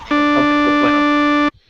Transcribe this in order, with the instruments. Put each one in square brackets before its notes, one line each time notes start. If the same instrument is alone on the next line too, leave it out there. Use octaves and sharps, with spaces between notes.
[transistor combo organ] D4